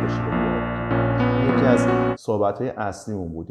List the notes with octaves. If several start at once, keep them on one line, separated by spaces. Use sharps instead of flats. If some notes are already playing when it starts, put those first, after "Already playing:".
Already playing: A#1 A#2 D4
A#1 A#2
A#1 A#2 C#4
B3
A#1 A#2 B3
C#4
F#4